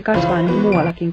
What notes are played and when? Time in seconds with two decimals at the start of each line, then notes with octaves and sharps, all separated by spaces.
0.14 C#2 E3 F4 C5 B5
0.29 C5
0.47 E3 B3 F#4
0.72 F#1 D7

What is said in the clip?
kasvaa nyt muuallakin